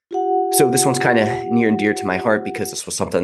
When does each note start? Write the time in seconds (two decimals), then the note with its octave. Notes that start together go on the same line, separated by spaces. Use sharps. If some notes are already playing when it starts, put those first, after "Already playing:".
0.11 F4 G4 F#5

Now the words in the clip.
So this one's kind of near and dear to my heart because this was something